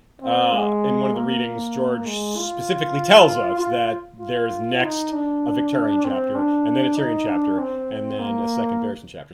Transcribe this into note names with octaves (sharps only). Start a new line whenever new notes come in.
C4
G#3
A#3
G#3
F4
F4
F4
D#4
D4
C4
D4
D#4
D4
C4
A#3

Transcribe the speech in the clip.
uh, in one of the readings, George specifically tells us that there's next a Victarion chapter, and then a Tyrion chapter, and then a second Barristan chapter.